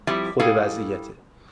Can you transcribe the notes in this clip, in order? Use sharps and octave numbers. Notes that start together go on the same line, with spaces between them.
F3 G3 C4 E4
G3 E4 G#4 A4 F5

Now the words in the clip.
خود وضعیته.